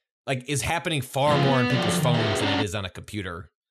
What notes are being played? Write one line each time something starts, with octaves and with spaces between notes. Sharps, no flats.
C3 F3 G#3 B3 F4
B3
F3 F#3 A4 D5
D#3
D#4 F#4 G#4 B4 E5
C#4 D4 D5 F#5 A#5